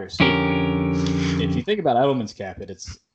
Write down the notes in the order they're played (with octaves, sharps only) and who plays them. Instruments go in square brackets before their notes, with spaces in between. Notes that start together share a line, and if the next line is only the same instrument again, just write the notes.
[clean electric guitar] F2 D3 C#4 G4 A#4